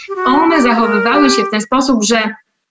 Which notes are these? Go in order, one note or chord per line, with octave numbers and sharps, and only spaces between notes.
G4
F#4
G4
G4
A#4
G4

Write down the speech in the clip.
one zachowywały się w ten sposób, że